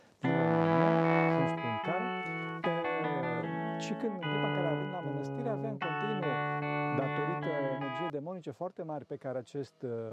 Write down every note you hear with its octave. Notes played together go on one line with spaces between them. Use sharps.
E3 B3 D4
C#4 E4
D4 F#4
E4 G#4
E4 G#4
F#3 F#4 A4
E3
E3 E4 G#4
D4 F#4
B3 D4
B3 D4
A3 C#4
D3 G#4 B4
C#3
D3 F#4 A4
D4 F#4
D4 F#4
D4 F#4
C#4 E4
E4 G#4